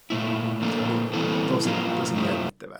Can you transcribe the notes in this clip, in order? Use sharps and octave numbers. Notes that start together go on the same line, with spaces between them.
A#2 A3 E4
A#2 F3 A#3 D4 A4
E3 G3 C4 E4 A4
A2 F3 A#3 F4 A#4
F3 A3 E4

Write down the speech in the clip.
se oli tosi, tosi jännittävää.